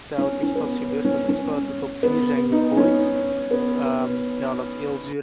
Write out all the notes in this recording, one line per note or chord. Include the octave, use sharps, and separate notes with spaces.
C#4
C#4
B3
C#4
C#4
B3
D#4
C#4
B3